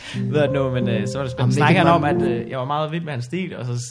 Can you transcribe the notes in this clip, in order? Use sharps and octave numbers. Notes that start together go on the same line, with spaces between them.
B2 G3
E2 C5
B2 G3
E2
B2 G3
G2 E4
F3 A3 F4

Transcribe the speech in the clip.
Ved du nu, men øh, så var det spændende. Snakker kan han om, at øh, jeg var meget vild med hans stil, og så